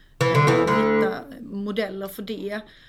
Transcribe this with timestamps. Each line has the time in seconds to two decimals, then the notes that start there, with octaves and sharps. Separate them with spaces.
0.21 E3
0.35 D3
0.47 E2 E3
0.67 D2 D3